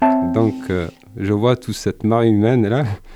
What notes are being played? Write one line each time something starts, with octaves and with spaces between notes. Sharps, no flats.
C4 C#5 E5 A5